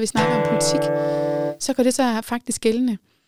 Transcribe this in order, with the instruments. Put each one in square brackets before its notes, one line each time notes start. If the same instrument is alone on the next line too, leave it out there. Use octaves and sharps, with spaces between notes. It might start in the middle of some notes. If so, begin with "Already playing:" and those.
[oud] D3 E3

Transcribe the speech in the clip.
vi snakker om politik. Så går det så faktisk gældende.